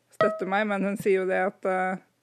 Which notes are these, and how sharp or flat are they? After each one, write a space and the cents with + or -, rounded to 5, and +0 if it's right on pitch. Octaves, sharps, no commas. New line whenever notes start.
D#5 +45